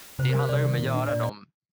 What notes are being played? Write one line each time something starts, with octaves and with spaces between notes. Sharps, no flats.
C3 C5
A#4
G3 C5
C3 D5
D#3
A#2
D4
A#2 D5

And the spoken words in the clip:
det handlar ju om att göra de